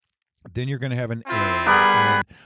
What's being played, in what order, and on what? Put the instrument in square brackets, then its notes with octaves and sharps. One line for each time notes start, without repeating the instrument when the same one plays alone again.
[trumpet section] C4 E4 F4
[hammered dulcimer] G3 B3 A#4 [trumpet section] G#4 F#5 B5